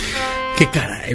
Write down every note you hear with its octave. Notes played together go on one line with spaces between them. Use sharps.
C4